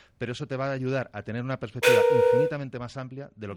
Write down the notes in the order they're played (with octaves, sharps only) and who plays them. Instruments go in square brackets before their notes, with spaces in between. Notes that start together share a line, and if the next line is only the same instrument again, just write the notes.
[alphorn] A#4 [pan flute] B4